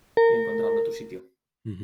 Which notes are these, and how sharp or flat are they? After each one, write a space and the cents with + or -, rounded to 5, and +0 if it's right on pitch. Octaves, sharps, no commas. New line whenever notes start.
A#4 -25